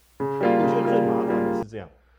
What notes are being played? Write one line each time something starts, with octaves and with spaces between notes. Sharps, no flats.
C#3
G3 A#3 F4
C#3
G3 A#3 F4
C#3
G3 A#3 F4